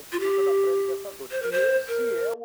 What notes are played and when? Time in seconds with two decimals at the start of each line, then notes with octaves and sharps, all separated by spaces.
0.12 F4
0.20 G4
1.31 C5
1.42 A#4
1.52 C5
1.88 A#4